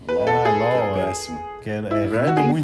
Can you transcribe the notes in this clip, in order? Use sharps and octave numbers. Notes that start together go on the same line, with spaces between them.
B4
A4
G#4
E4
F#4
G#4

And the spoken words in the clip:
LOL. Ah, LOL. Que é é. péssimo. Que é, é verdade, tem muito.